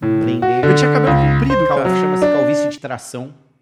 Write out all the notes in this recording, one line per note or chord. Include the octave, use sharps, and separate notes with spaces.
A2
F#4
D3
C#2
C5
F#3
D4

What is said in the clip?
prender. Eu tinha cabelo comprido, cal- cara. Chama-se calvície de tração,